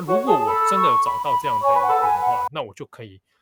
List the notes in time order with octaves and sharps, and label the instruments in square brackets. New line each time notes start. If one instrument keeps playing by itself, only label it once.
[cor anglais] F#4 [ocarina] C#5
[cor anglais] G#4 [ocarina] A5
[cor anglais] A4 [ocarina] B5
[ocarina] C#6
B5
B5
B5
[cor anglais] C#5 [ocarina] G#5
[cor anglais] B4
[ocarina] F#5
[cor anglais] A4
[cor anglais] B4 [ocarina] G#5
[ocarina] F#5